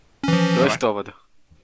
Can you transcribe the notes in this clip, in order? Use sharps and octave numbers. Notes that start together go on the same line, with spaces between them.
E3 F3 C#4